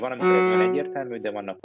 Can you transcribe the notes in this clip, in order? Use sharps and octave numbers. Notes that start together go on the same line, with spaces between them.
F#3